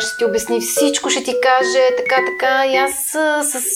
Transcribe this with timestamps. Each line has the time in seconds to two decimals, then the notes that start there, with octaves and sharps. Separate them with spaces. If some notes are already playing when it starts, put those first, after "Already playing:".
Already playing: F#6
0.21 A#4 C#5
0.49 F4
0.77 A#4 C#5
1.04 F#4
1.32 B4
1.61 F#4 A#6
1.89 B4
2.06 C#7
2.17 F#4 B6
2.45 C#5
2.74 F#4 C#7